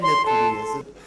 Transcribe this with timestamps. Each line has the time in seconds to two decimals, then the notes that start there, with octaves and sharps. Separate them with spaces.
0.03 C6
0.26 A4